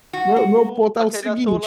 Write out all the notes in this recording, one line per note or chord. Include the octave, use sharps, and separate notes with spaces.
F#4
F#4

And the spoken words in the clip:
Meu, meu O- ponto é o seguinte.